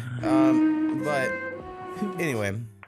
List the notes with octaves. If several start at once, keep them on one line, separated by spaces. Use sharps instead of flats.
D#4
C5
F#4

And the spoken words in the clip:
Um, but anyway,